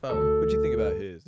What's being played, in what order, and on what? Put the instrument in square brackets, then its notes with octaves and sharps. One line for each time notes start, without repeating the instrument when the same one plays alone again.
[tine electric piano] D2 A4